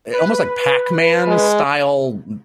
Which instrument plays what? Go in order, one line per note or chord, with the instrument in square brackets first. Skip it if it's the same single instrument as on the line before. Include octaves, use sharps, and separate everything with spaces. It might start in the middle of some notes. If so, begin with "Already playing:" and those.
[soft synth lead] B4
[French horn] G#3